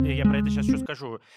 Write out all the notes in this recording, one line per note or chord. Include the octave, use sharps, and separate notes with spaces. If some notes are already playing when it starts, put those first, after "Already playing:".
Already playing: D#2 C#3 C4
G#3
C4